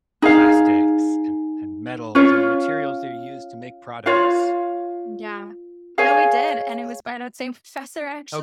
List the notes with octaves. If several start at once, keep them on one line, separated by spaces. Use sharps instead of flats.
D#4 G#4 F5
C#4 F4 C#5
F4 C#5 F5
G#4 C#5 F5 G#5